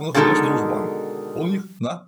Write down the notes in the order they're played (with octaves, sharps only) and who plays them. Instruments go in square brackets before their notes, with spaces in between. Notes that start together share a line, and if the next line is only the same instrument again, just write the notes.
[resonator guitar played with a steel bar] B2 D3 D#3 G#3 D#4 A4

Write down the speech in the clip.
он их ближайший дружбан. Он у них на